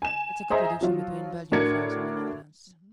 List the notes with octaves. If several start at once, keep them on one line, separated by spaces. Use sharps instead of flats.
G#5 E7
G#4 C5 D#5 E5 A#5
F3 F#3 F4
A2 D4 F#4 A#4 G#6 C#7